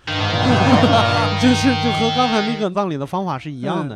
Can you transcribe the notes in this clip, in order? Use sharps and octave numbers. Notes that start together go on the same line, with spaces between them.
G2 D#3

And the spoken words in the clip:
啊， 就是就和刚才那个葬礼的方法是一样的。